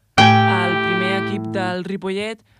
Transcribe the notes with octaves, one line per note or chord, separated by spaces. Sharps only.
A2 G4 G5 G#5